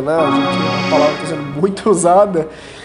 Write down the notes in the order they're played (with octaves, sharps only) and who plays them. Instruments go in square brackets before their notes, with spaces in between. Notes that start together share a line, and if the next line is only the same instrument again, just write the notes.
[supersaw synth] A#2 F#3 C#4 C#6 D#6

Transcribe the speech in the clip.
né? já que é uma palavra que está sendo muito usada.